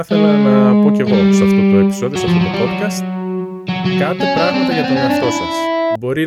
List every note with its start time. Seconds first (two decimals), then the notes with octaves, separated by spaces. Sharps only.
0.11 G#3
1.07 G#3
1.13 G3
2.15 F#3
2.28 F3
2.41 F#3
2.53 G3
2.67 F#3
3.68 F#3
3.85 F#3
4.20 C#4
4.37 D4
4.54 C4
4.71 B3
4.84 C4
4.96 C#4
5.09 D4
5.23 E4